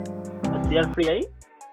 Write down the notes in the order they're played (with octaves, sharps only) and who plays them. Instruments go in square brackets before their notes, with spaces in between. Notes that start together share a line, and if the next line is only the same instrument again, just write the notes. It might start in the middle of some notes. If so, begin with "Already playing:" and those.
Already playing: [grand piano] G2 F3 G#3
C2 C3 E3 G3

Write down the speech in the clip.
¿A tirar free ahí?